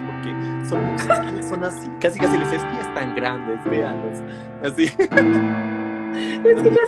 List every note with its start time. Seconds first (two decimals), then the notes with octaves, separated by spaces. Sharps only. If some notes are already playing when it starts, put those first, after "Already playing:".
Already playing: E2 C3
0.74 E2 E3 A#3 F4 A4
2.19 D2 D3 G3 D4 G4
3.65 A#2 F3 A3 C4
5.11 A1 A2 E3 A#3
6.57 C3 F3 A#3 D4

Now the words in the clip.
porque son, son así. Casi, casi le decía, es que ya están grandes, véalos. Así. Es que ya